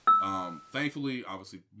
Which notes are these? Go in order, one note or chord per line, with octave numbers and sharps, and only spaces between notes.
E6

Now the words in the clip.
Um, thankfully, obviously,